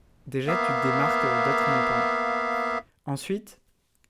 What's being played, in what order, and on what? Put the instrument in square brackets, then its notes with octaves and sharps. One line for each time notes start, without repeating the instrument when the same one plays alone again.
[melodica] A#3 B3 E5 F5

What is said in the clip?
déjà tu te démarques euh, d'autres indépendants. Ensuite,